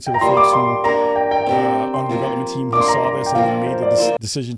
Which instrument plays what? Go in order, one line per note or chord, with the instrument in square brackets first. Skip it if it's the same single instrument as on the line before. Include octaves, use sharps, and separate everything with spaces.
[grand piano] G5
A#5
[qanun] G3 A#3 F4 [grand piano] C6
[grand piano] D6
C6
[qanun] A#3 D4 A#4 [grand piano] A#5
[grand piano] G5
G5
[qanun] C4 G4 A#4
[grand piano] C6
[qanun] F3 A#3 F4
[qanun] A#3 D4 A#4 [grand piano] D6
[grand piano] C6
A#5
A#5
G5
[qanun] F3 A#3 F4 A#4 [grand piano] F5
[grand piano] C5
D5
[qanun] A#3 F4 C5